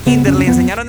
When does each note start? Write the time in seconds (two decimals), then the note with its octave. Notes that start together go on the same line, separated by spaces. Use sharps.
0.06 C#3 B3
0.27 F2 C#4
0.38 C#4
0.47 F2 B3